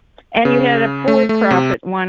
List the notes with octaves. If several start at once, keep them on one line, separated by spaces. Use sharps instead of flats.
C#3
A3
A3
C3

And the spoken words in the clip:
and you had a for-profit one.